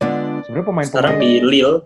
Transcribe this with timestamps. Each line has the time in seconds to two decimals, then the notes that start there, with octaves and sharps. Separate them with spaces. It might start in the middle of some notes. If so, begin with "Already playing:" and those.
0.01 D3 G#3 B3 D4 F4 D5
1.07 G#3 D4 G#4 D#5
1.20 D5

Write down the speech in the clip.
Sebenarnya pemain Sekarang pemain di Lille,